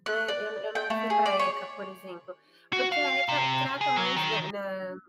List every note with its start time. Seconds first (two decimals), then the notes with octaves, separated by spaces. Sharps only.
0.06 F#6
0.28 D5
0.75 G5
0.90 A3
1.10 G#4
1.26 D5
1.39 C#5
2.73 F#4
2.92 F5
3.29 C3
3.81 G#4
3.97 F#3
4.16 D#3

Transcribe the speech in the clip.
né? Eu, eu não fui para ECA, por exemplo? Porque a ECA trata mais, na, na